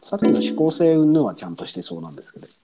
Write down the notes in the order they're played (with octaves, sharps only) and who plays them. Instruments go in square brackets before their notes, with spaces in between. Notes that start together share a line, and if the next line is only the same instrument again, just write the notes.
[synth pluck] A3 C#4 D4 E4 F#4 B4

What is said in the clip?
さっきの指向性云々はちゃんとしてそうなんですけど、